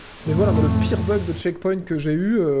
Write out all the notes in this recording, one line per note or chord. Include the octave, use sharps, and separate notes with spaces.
G#1 F2 A2 A3